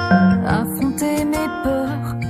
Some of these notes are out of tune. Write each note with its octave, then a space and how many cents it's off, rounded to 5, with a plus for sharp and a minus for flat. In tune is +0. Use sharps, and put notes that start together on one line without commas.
F#3 +35